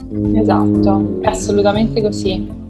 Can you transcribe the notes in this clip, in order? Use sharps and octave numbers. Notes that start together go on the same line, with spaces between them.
G#2
F#2
G#2
C#3
G#2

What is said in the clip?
Esatto, è assolutamente così.